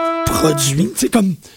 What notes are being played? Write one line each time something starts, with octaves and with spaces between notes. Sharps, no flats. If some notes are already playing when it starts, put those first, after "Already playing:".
Already playing: E4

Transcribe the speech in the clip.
produits, tu sais, comme,